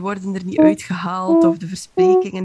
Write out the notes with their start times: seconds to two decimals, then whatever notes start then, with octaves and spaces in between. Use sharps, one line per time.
0.58 D#4
1.28 E4
1.97 F#4